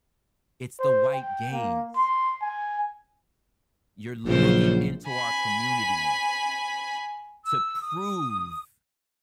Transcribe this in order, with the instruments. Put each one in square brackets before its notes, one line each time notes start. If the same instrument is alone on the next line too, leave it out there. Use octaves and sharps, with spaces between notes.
[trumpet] C5
G5
A#3
C6
G#5
[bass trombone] A#1 [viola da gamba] F#2 C#3 C5
[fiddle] G#5 B5
[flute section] E6
D#6